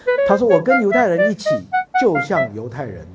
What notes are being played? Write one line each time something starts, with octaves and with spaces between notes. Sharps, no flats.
B4
C#5
C5
C#5
F5
E5
D5
D#5
F#5
F#5
F5
E5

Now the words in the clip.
他说：“我跟犹太人一起，就像犹太人。